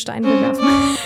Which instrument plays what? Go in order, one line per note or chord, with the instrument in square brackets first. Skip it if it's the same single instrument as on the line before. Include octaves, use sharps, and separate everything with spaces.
[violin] C4 C#4
C#4 D5